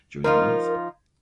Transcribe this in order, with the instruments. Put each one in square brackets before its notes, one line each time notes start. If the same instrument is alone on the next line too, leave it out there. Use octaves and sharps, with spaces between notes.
[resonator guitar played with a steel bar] F3 D#4 F4 [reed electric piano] A#4